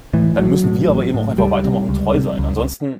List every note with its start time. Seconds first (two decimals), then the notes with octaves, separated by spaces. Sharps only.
0.13 A2 E3
0.38 A1 F#3
0.64 A2
0.88 A1
1.14 A2
1.38 C#2 G3
1.64 C3
1.89 C#2
2.15 C3
2.39 C#2